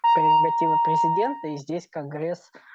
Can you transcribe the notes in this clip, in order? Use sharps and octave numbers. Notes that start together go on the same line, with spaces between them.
A#5